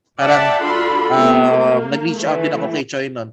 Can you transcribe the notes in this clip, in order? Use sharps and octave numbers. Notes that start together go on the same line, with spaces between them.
D5 E5 F#5 G5 A5
D4 F4 F#4 A4 B5 C6
A3 B3
A#3
E3 A3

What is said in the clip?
Parang um, nag-reach out din ako kay Choi noon.